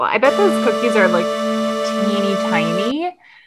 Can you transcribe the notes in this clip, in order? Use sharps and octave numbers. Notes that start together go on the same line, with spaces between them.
A3 D5